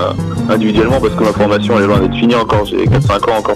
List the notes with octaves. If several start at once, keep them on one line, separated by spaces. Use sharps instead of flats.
E3
A#2 C#3 A#3
G1 E2 A#2 E3
F3
G#2 F#3
C#3 A#3